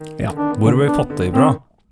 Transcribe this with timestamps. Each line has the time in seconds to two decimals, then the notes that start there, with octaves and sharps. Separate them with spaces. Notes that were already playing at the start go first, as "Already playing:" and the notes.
Already playing: D#3
0.28 D3
0.37 D#3 D4
0.51 B3
0.61 G#3
0.73 B3
0.85 B3 D4
1.10 D3
1.34 D#3 C4